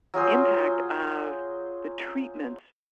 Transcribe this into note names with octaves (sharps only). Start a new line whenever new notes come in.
F#3 F4 G#4 C5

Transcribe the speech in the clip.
impact of the treatments